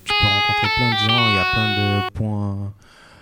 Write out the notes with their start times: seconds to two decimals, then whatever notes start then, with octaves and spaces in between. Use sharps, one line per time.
0.10 G#4
0.64 A4
0.92 G4
1.09 G4
1.18 F#4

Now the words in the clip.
Tu peux rencontrer plein de gens, il y a plein de points